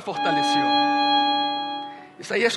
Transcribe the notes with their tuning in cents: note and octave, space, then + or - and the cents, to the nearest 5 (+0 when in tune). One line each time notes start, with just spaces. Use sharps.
D4 -10 G#5 -10